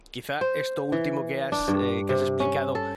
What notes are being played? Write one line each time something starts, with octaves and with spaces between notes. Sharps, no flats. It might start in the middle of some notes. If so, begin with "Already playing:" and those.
C5
E3
D4
G2
C3
C#4
A4